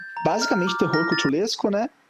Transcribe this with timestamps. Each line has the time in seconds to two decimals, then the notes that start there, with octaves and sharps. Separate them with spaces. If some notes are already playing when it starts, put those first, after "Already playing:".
Already playing: G6 A6
0.17 A#5
0.42 F6
0.67 D6
0.93 F6 A#6
1.12 A6